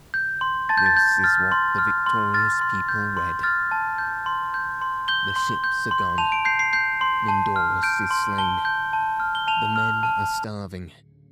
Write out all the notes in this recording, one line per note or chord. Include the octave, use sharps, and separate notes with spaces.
G6
C6
A5 A6
G6
A6
G6
F6 A6
C6
F6
C6
F6 A6
C6
G6
C6
F6 A6
A5
G6
C6
G6
C6
G6 G7
C6
G6
C6
A5 F7
D7
G6 C7
C7
G6 C7
C6
A5
F6
G6 D7
C6
A5 G7
G6
A5
F6
G7
A5 F7
F6
A5